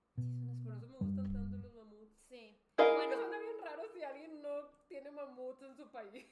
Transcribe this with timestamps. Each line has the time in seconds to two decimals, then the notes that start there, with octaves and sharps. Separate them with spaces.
0.18 B2
1.01 F#2 G3
2.78 E4 G#4 A#4 D#5 F5